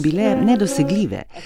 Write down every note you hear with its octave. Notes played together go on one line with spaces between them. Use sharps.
C4
C#4